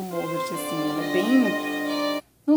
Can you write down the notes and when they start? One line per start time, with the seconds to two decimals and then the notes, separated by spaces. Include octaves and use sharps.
0.11 F4 C5
0.33 C4
0.55 D3 D5
0.77 G3
0.99 F4 D#5
1.20 C4
1.42 D3 D#5
1.64 G3
1.86 D#4 D5